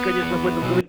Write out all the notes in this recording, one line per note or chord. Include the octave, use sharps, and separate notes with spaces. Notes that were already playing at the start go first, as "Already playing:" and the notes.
Already playing: B3
E2
B2 F#3